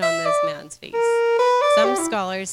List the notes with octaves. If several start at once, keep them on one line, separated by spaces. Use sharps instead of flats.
E5
D5
A#4
B4
D5
G4
E4